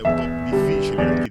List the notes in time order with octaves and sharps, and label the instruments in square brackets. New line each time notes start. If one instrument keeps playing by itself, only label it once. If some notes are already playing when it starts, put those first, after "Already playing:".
[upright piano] E2 E5
D3 G3
E2 D5